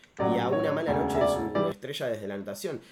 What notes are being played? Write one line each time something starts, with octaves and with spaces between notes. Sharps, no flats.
A1 A2 F#3 D5
C#5
E1 D2 C#3
E5
D5
E3 G3 D5